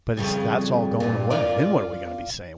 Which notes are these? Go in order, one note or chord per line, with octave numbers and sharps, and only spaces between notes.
F2 C#3 G3
G2 A#2
F4 A#4 D5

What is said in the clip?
but it's that's all going away. Then what are we going to be saying?